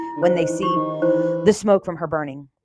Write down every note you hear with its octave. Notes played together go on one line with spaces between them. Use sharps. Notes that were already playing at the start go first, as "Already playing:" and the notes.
Already playing: E4
D3
D#3 C5
E3
G4
D#3
E3 C5